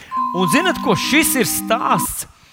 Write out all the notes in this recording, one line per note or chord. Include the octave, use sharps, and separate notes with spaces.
C6
B3 B5
G3
D#4
G3
C6
B3 B5